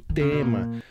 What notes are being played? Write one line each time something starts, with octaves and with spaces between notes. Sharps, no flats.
D#3
C#3
B2
A#2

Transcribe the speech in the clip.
tema,